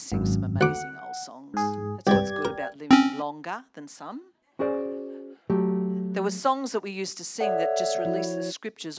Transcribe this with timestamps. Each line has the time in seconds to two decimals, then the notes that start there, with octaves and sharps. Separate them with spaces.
0.12 G#1 F#2
0.61 D2 F#5 D6
1.54 G#2 G#4
2.07 C2 G2 G4 D5 G#6
2.45 A#4
2.91 C4 C#4
4.59 C#4 F#4 G#4 C5 D5
5.50 F#3 A3 G4
7.41 A4 C#5 D5 E5 F#5
8.05 F3 E4 F#4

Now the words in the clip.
sing some amazing old songs. That's what's good about living longer than some. There were songs that we used to sing that just released the scriptures